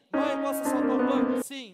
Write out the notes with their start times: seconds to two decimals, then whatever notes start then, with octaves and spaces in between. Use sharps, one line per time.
0.13 C#4 D#4
0.65 C4 D4
0.82 A#3 C4
0.99 B3
1.17 A#3 C4